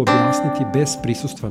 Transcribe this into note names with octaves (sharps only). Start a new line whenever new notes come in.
C4 D4